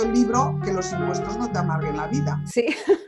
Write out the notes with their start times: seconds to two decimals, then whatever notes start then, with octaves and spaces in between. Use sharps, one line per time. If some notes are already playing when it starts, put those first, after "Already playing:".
0.02 G1 G4
0.32 F#2 D3 F#3
0.61 G1 F#4
0.77 F#4
0.92 F#2 D3 F#3 F4
1.00 G#4
1.06 G4
1.22 G1 G#4
1.51 F#2 D3 F#3
1.81 G1 G#4
2.12 F#2 D3 F#3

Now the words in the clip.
el libro Que los impuestos no te amarguen la vida. Sí,